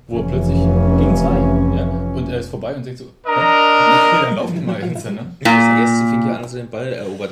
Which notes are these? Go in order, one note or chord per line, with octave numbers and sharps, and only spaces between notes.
F1 F2 E3 C#4
D4 A#4 D#5 A#5
A#2